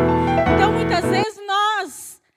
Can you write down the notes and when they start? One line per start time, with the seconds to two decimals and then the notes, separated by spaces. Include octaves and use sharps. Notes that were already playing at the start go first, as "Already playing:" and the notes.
Already playing: E2 B2 A3 E4
0.09 A5
0.27 G5
0.37 E5
0.46 E2 B2 A3 E4 F#5
1.03 B2 A3 E4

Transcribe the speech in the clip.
Então, muitas vezes, nós